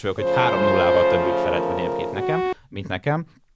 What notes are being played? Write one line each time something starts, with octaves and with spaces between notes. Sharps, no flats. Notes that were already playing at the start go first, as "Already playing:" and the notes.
C#3 F3 A3 C5
A#4
F#4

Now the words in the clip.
vagyok, hogy három nullával több ügyfeled van egyébként nekem, mint nekem,